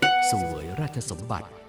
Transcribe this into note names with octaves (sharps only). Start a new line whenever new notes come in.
F#5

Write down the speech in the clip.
สวยราชสมบัติ